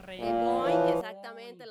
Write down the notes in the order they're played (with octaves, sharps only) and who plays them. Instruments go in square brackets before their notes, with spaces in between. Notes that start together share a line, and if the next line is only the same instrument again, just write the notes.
[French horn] A#2
[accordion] E3 F3 [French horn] C#5